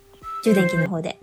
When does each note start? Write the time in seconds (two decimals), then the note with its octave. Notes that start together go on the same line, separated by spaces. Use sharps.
0.23 E6
0.45 C5